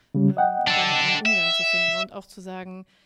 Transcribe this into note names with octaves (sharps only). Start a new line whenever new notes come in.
C#3 G3 C#4
D#5 F#5 G5
D4 A4
E5